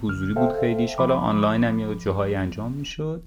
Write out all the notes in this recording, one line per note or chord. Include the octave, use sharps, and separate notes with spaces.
D3 F6
A4 C5 E5 F5 G5
F3 B5 D6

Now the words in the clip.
حضوری بود خیلیش. حالا آنلاین هم یه جاهایی انجام می‌شد.